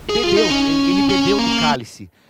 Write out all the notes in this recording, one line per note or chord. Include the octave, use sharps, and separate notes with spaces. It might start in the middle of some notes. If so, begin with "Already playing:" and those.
G#4
F4
D#4
C#4
C#4
A#3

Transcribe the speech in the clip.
bebeu, ele, ele bebeu do cálice